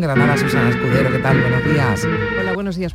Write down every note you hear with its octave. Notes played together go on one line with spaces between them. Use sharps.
B2 F#3 A#3 F#4
G4
G#4
A4
B2 F#3 A#3
D#2 C#3 F3 G#3 B3
D#2 C#3 F3 G#3 B3 A#4
G#2 E3 A3
G#2 E3 A3 A#4
A4
A#4